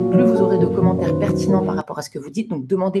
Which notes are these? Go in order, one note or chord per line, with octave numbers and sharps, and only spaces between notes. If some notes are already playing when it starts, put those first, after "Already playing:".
Already playing: A#2 F#3
F#3 C#5
A#2 A4
F#2 A#4
F#2
C5
D#3 B4
F#3
G2 A#4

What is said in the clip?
Plus vous aurez de commentaires pertinents par rapport à ce que vous dites, donc demandez